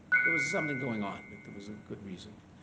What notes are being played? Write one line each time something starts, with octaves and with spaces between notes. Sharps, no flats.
F#6 C7 C#7